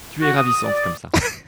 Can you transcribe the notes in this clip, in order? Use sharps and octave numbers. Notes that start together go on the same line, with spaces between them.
F#4
D#6
D5